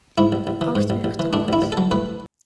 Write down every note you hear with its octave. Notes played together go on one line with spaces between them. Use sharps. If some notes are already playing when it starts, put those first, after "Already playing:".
G#2 E4
A1
A1
E3
G#2
A1
A1
E3
A2 D4
A1 E4
A1
A4
F#3
A2 B4